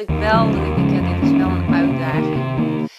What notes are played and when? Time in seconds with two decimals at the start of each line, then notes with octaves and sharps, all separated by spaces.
0.09 D#2
0.33 C#3 F3 G#3
0.56 D#2
0.77 C#3 F3 G#3
1.00 F2
1.22 D#3 A#3 C#4
1.46 F2
1.68 D#3 A#3 C#4
1.91 C3
2.13 D#3 A#3
2.36 C3
2.57 D#3 A#3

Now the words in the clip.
ik wel dat ik denk, ja, dit is wel een uitdaging om